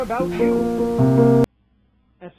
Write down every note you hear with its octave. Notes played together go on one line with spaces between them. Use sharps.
F3
A#3
A#3
A#3
C3
A#3